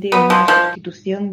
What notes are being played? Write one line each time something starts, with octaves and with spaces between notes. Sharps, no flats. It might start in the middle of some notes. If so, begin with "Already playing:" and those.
B3
F3
F3